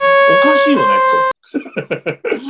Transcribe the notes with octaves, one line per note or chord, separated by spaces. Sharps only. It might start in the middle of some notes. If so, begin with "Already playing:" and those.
Already playing: C#5
C5